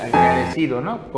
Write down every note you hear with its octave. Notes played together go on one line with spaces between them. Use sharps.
F2 G#5